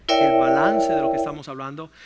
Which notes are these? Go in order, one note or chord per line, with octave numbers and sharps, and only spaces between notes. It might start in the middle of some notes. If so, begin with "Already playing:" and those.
E4 A#4 C#5 D5 E5 G5